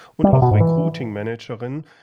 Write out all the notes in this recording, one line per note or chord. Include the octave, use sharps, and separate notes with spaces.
G3
C3
B2
G#2
E3